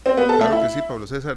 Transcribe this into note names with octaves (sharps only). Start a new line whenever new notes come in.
C4
B3
A4
A3
E4